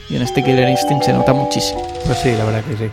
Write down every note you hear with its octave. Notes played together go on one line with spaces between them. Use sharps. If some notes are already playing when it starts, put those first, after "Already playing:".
F#4 G5
F#5
B4 G5
D5 F#5
G5
D4
G#5
B4 G5
D5 G#5
D4 G#5
B4
F4 F#5
B4
F#5
F4 F5
G#4